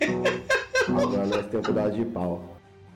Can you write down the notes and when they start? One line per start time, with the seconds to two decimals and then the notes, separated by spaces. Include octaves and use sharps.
0.07 E2 B2 F#3
0.87 E2 B2 F#3
1.68 B2 F#3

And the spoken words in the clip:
Agora nós temos um pedaço de pau.